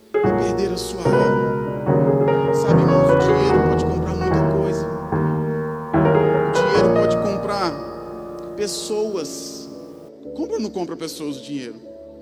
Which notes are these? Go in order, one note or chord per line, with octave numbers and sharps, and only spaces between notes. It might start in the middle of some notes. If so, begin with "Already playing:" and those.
G#4
B1 A#2 F#3 A#3 F#4
C#2 B2 G#3 A#4
B4
A#4
D#2 C#3 F#3 A#3 F#4
G#4
G#4
A#4
A#4
E1 E2 C#3
C#5
B4
F#4
G#4
E1 E2 D#3 A#3 F#4
F#4
D#2 D#3 F#3 A#3 E4
D#2 D#3 A#3
D#2 D#3 F#3 E4
A#4
G#4
A#4
B4
A#1 A#2 A#3 C#5
D#5